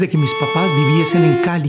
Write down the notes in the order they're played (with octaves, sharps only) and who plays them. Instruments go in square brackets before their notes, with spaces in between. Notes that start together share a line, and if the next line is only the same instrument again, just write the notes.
[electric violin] A4 C#6
F4 F#4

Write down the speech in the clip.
de que mis papás viviesen en Cali,